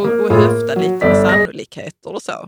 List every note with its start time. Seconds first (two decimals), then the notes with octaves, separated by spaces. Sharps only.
0.04 A#3
0.30 A2 F4 G#4 A4
0.42 A#3
0.76 F#3
1.01 G1 A4 D5 B6
1.29 G#3 A#6